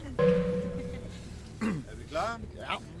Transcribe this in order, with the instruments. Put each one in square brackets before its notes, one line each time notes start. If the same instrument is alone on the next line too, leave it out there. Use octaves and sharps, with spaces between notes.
[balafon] D#3 F3 F#3 B4